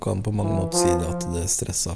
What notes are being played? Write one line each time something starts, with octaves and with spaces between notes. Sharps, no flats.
E3
F3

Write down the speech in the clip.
kan på mange måter si det at det stressa